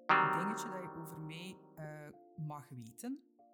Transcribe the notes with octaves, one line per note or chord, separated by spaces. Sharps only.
D#3 F#3 G3 C4